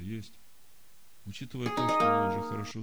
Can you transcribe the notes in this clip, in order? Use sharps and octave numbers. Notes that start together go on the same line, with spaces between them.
G#4
D#4
D#5
A#3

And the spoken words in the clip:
есть. Учитывая то, что вы уже хорошо